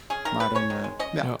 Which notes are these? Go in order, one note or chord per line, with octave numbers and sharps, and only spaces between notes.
C#4 G#4
D#3 A#4
G3 B4
C#4 C#5
D#3
G#3
C#4 D#5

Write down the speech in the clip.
Maar een, eh, ja, Ja.